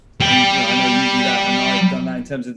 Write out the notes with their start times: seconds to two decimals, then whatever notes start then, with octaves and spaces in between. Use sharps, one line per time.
0.20 G3 G5